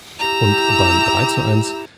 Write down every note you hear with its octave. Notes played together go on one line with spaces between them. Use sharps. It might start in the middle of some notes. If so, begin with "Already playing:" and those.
E4 G4 A#5 E6